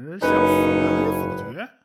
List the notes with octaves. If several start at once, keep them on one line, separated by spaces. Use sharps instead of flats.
F#1 C#4 D#4 B4